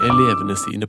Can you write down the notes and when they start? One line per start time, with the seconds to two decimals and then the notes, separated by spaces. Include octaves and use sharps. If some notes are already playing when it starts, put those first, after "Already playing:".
Already playing: E6
0.10 D6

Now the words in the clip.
elevene sine